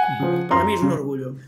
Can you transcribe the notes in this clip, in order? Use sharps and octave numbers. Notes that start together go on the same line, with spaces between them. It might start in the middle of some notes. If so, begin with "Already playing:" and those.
Already playing: F#5 G#5
C#3 F3
F#2 A#5 C6
C#3